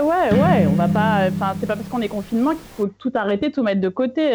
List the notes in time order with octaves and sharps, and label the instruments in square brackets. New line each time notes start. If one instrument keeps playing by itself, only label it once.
[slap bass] G2 E3 F3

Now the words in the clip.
ouais, ouais. On va pas. Enfin, c'est pas parce qu'on est confinement qu'il faut tout arrêter, tout mettre de côté.